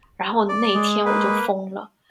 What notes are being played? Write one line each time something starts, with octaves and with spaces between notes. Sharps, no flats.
D5
G#3
A#3 B4